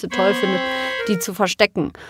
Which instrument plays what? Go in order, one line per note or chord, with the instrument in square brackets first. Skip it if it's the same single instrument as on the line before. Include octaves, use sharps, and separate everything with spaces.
[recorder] B3 [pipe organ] C5 C#5 B5
[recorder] C4
A#4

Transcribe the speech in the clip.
so toll findet, die zu verstecken.